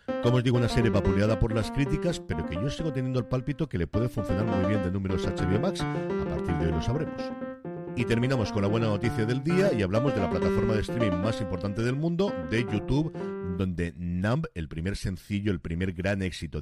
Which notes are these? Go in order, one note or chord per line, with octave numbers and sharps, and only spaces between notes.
C4
D4
C4
A#3
G3
F3
G3
C4
C4
A#3
G3
F3
A#3
C4
D4
C4
D4
D4
C4
F3
A#3
C4
D4
C4
G3
F3
D3
F3
D3
F3
G3
F3
G3
D3
F3
A#3
A#3
C4
C4
C4
C4
C4
F3
F3
F3
G3
A#3
C4
C4
A#3
G3
F3
D3
F3
D3
D3
F3
D4
C4
A#3
G3
G3
F3
D4
D4
C4
C4
C4
G3
D3
F3
F3
G3